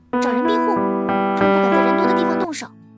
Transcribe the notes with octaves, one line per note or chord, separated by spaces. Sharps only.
B3
E4
G3
G3
G3
E4
B3